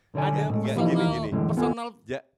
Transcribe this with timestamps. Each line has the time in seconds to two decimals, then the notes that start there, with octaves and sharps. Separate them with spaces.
0.14 B1 D3 C#5 D5 G#5
0.49 A2 G#3 A3
0.75 E3 F3 G3 A#3 D#4 E4
1.06 D#2
1.32 F#2 A2 D3 E3 G#3 C#4
1.57 D#2 B3 F4 A4 G#5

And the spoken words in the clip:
ada Enggak, enggak, personal gini, gini. personal Ja,